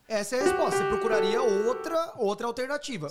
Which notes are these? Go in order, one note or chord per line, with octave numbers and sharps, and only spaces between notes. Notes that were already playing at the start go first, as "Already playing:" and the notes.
G4
F#4
G4
A4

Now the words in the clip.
Essa é a resposta. Você procuraria outra, outra alternativa.